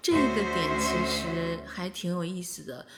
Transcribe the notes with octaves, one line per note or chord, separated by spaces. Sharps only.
D2 C#4 F#4 C5 E5